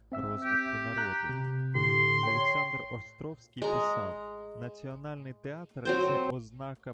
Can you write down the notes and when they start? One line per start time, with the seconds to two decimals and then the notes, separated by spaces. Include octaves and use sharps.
0.12 C4 E5 E6
0.44 G4
0.97 A#5 F#6 G6
1.29 C3
1.75 A2 D3 G4 C6
2.23 C#5 G5
3.62 G#3 A#5
5.85 F#3 C4 C5